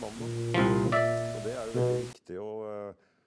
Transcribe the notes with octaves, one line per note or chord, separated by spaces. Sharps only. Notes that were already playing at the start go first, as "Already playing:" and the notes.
A#2
C2 F3
D5 E5
B2